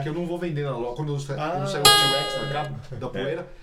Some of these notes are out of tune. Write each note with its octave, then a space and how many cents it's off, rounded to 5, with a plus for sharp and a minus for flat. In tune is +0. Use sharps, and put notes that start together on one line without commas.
G#4 -20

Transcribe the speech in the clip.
aqui eu não vou vender na loja. Quando, quando Ah, saiu o T-Rex na é. capa da poeira,